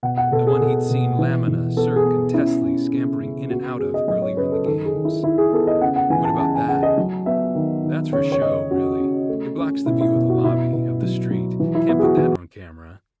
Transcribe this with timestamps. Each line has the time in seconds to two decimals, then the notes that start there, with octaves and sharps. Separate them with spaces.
0.03 B2 F#5
0.17 F#5
0.32 B2 A4
0.47 G#4
0.61 B2 A4
0.90 B2
1.19 E3
1.48 E3
1.77 B3 A4
1.96 G#4
2.05 B3
2.34 C#4 E4
2.63 C#4
2.92 C#3
3.21 C#3
3.50 B3 F#4
3.79 C#3 G#4
3.94 D#5
4.08 F#3 D#5
4.22 C#5
4.37 C#3 B4
4.52 A4
4.65 D#3 A4
4.85 G#4
4.94 D#3
5.05 E4
5.23 D#3 E4
5.38 G#4
5.53 B3 A4
5.67 D#5
5.81 C#3 F#5
5.96 F#5
6.10 E3 G#5
6.25 A5
6.39 C#3 A5
6.54 G#5
6.68 C#3 F#5
6.83 D#5
6.98 F#3
7.26 B3 E5
7.55 D#3
7.84 D#3
8.13 C#3 C#5
8.32 C#5
8.42 C#3 D#5
8.71 C#4 F#4
9.00 C#3
9.29 A3
9.58 C#4
9.86 B2 E4
10.01 E4
10.15 B2
10.30 F#4
10.44 B2 E4
10.73 B2 E4
11.03 F#3
11.31 F#3
11.60 E3
11.75 E4
11.89 B3 E4
11.99 G#4
12.03 F#4
12.17 E3